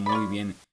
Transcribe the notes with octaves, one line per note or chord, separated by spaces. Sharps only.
F4 C#5 D5 B5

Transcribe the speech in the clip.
muy bien